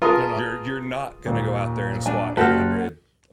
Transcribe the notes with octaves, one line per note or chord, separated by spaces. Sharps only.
F4 G#4 A#4 B4 A5 A#5 D#6
D#2 A#2
D4 F5 G#5
F#1 F#4 G4 A4 B4 F6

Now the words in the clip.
You're not. You're you're not going to go out there and squat 800